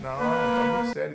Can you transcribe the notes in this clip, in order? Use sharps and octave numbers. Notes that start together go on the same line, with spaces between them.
A#3 B4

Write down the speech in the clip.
Não, tá muito sério.